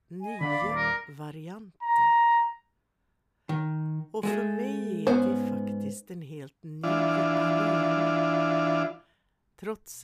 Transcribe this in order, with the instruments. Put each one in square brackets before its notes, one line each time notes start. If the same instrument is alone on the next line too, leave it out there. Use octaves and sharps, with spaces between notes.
[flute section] D#5 G#5
[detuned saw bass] D3 [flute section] D5 F5 D6 [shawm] B5
[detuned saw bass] D#1
[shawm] A#4
[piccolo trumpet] A#5
[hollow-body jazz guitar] D#3
G#3 A3 G#4
[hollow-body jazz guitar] G#2 B3 C#4 [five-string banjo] C5
[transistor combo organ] E3 D4 F4